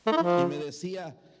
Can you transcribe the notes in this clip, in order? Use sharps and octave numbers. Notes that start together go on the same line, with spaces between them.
A3
D#4
E4
F3